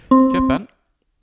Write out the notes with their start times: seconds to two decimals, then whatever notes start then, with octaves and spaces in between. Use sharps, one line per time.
0.11 C4